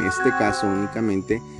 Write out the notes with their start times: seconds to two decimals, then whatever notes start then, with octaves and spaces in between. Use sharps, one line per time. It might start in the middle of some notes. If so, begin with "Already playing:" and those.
Already playing: F#4 F#6
0.19 C4 G#6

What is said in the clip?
este caso únicamente